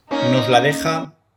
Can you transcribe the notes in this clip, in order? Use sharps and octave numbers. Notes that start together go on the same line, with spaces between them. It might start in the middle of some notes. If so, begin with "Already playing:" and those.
A#3 C#4 D#4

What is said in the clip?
nos la deja